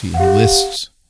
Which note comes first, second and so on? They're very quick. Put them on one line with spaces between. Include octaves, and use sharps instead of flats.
F#5 F5 G4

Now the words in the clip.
He enlists